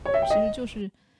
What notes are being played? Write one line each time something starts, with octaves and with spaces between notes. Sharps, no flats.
C#5
E5
G5
D#5